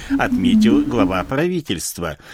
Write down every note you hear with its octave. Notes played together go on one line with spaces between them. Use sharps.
C#4
B3
A3
D4
C#4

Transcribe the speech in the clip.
отметил глава правительства.